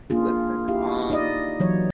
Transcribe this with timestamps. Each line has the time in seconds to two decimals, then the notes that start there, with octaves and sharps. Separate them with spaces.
0.10 A#3 D4 F4 G#4
0.68 E4 G4 F5
1.10 D#4 D5 D#5
1.60 E3 F#3 C#5